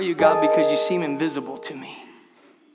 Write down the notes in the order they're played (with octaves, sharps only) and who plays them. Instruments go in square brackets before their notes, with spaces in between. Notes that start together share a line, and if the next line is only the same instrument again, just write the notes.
[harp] G#4 A#4 D#5 G#5 A5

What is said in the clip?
you, God? Because you seem invisible to me.